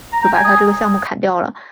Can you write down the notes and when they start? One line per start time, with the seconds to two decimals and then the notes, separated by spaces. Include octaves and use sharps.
0.13 A#5
0.23 G5
0.34 G#5
0.45 D#6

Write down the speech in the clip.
就把他这个项目砍掉了，